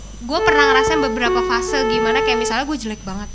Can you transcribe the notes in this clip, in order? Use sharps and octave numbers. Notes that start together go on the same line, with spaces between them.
A4
F#4
A4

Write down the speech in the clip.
gua pernah ngerasain beberapa fase gimana kayak misalnya gue jelek banget.